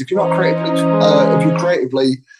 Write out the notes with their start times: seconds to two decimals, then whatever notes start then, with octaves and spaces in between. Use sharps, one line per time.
0.14 E3 C#4 C5 D#5 A#5
0.92 G#3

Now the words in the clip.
If you're not creatively, uh, if you're creatively